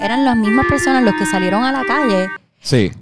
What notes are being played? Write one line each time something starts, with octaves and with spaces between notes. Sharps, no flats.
D4
G4
F4
F4
D#4
G4
D#4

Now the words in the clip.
eran las mismas personas los que salieron a la calle Sí.